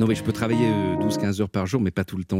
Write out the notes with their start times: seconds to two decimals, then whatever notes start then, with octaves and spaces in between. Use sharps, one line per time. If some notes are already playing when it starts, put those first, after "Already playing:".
Already playing: G#1
0.09 G#2 D#3
0.52 D3 D#4
0.96 F3 G#3 D4 F4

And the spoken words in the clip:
Non, mais je peux travailler euh, 12-15 heures par jour, mais pas tout le temps